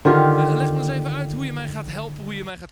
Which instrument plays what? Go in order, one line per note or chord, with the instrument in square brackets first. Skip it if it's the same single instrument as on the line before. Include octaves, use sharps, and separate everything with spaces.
[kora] D3 D#3 F4 G4